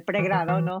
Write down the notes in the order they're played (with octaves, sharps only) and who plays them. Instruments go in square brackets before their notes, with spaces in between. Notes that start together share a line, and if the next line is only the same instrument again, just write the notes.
[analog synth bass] E3
E3
E3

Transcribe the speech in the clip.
pregrado, ¿no?